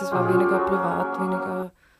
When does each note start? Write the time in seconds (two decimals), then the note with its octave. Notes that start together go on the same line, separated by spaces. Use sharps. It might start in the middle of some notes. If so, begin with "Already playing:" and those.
Already playing: C#4
0.12 G#3 F4 G4
0.24 F#4 G#4
0.31 C#4 F4
0.39 G4 A4
0.51 F#3 F#4 G#4
0.72 A#3 C#4
0.92 F#3
1.12 A#3 C#4
1.33 F#3